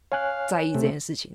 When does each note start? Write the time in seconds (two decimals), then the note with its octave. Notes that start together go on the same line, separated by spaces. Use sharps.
0.12 C#5 F5 G#5 F#6
0.75 C3 A3